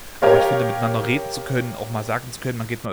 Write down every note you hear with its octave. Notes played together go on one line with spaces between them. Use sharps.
G4 A#4 C#5 F5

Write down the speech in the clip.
Aber ich finde, miteinander reden zu können, auch mal sagen zu können, man geht mal